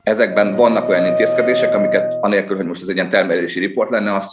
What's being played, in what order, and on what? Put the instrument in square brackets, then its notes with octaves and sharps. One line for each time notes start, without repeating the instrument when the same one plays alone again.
[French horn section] B2 E3 C#5 D#5